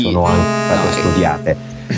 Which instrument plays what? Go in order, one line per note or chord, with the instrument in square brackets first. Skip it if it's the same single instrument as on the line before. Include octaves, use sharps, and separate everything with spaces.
[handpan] C3 A3 [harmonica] G#3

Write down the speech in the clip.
sono anche state no, studiate. Eh.